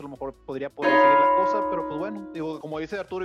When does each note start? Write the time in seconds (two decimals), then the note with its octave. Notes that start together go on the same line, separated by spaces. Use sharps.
0.82 D#4 F4 C#5 F5 B5